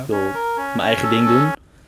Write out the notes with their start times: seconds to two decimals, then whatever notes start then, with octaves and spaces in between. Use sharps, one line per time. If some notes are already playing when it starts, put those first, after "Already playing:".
0.12 C#4
0.34 A#4
0.57 C#4
0.80 C#4
1.03 A4
1.26 C#4